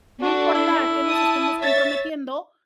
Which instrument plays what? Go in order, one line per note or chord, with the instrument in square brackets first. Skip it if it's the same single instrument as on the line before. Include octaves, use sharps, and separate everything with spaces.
[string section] D4 A4 [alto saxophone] F#4
[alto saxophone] E4
[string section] A5 D#6
C#5 E5 A6